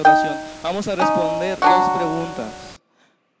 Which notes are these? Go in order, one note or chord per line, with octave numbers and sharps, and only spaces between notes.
D#4 G5
C#4 D#4
F#3 D4 F#4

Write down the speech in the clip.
oración. Vamos a responder dos preguntas.